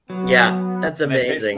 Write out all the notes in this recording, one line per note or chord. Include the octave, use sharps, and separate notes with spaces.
F#3 B3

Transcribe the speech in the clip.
Yeah, that's And I paid for amazing.